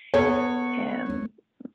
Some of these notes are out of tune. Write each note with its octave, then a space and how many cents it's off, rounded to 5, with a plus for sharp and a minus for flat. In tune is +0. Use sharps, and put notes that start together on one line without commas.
B3 +0 A4 +40 C#5 -15